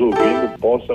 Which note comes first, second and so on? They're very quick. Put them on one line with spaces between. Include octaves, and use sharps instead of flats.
G4 A4 E4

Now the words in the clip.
ouvindo possa